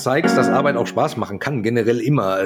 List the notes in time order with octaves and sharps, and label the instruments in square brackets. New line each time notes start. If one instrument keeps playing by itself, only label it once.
[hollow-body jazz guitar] F#3 A#3 C#4